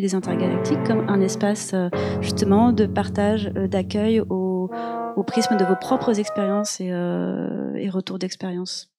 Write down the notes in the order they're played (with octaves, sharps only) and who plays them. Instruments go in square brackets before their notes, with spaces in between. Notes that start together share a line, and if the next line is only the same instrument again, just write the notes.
[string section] A2 C3 F#3 A3
[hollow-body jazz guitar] F#2 A2 C#3 G#4 C5 D5
[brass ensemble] A#2 E3 A#3
B4 C5 E5 F#5
C#2
D#5